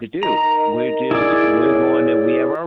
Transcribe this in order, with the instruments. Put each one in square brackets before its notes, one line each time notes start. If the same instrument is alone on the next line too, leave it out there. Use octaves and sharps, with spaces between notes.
[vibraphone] D#4 A#4 D#5 [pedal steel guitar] A#5
[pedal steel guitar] E4 G#4 D5
[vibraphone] C#5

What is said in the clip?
to do. We're just we're going to we have our